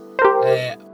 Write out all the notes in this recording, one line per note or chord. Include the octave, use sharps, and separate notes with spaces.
G4 A#4 C5